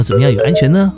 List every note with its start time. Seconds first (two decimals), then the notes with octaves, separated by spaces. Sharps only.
0.11 G4 B4
0.25 B4
0.39 A4 C#5
0.53 D#5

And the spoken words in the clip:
怎么样有安全呢？